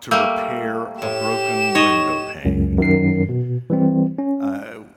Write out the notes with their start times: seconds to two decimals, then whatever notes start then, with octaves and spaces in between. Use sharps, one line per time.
0.11 G3 A3 A#3 E6 G6
1.02 A2 G4 E7
1.75 D#4 C#5 D#5 C#6
2.45 C#2 F#2
2.78 F#2 D#3 C7
3.29 B2
3.70 E3 G3 C4
4.18 C#4